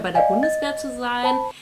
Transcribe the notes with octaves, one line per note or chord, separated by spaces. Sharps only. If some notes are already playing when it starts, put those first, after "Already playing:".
D5 D#5 F5 G#5
D#5 A6
C5 A5 B5